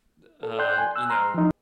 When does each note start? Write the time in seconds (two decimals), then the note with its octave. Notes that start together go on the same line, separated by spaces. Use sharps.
0.43 A4
0.58 D5 G5 C6 F#6 G6
0.78 G#5
0.96 E6 F#6
1.10 A#5 C6 F6
1.34 F3 D#4